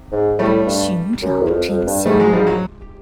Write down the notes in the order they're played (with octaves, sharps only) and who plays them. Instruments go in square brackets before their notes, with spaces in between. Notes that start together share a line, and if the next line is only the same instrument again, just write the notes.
[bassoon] G#2
[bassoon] A2 [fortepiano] G3 A3
[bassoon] G2
F#2
E2
F2
F2
G2
[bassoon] G#2 [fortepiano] G3 A3
[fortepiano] F#3 G#3
[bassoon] G#2 [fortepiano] F3 G3
[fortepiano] F#3